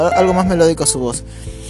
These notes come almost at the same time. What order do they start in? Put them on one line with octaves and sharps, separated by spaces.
F5 G5 E5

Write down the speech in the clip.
algo más melódico a su voz.